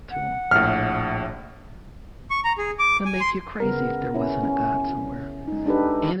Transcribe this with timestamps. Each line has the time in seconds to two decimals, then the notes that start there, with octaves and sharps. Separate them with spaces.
0.11 F#5
0.51 A#1 A2 F6
2.30 C#6
2.44 A#5
2.58 G#4
2.79 D6
3.06 G#5
3.21 C6
3.60 C#3 B3 A#4
4.14 C#4 E4
4.43 C#4
5.48 G#3 D#4
5.66 D4 D#4 G4 A4 B4